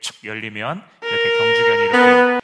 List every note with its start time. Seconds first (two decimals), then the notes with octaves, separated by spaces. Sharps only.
1.03 A#4
1.94 B3